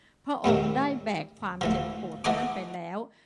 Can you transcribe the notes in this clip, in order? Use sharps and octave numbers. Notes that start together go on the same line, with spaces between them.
F#2 A2 C3 D#3
D2 E3 F3
E3 A3 D#5 F#5 G#5 D6